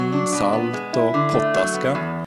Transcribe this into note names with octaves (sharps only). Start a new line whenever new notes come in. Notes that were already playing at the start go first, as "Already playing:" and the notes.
Already playing: F#3
D4
B2
B3
G#3
E4
D3
A3
F#3
B3
E2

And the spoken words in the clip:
salt och pottaska.